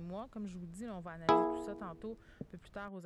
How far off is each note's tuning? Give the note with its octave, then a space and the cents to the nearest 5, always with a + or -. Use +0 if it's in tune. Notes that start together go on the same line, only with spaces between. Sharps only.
A#3 +35 E4 +0 G#4 -5